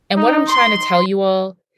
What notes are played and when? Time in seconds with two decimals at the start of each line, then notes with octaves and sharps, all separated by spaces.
0.16 D#4
0.48 C6